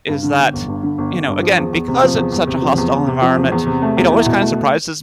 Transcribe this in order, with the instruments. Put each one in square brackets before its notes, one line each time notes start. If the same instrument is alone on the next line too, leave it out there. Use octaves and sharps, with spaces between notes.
[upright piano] G2
D3
G1
G1
G2
D3
G1
G1
G2
F3
E2
E2
C3
F3
E2
E2
C3
F3
E2
E2
C3
F3
E2
E2
C3
A3
E2
E4
B2
A3